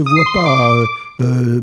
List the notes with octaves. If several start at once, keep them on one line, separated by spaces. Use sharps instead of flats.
D#6
C7
C6
C7
D6